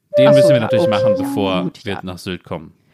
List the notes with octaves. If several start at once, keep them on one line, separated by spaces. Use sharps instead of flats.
D5
C5
C#4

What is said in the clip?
Den so, müssen wir ja, natürlich okay, machen, bevor ja, gut, wir nach Sylt kommen.